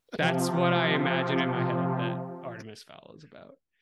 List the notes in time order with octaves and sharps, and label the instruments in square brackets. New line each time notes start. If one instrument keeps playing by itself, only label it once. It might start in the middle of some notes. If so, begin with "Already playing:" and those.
[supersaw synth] C3 F3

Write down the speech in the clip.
That's what I imagine in my head that Artemis Fowl is about.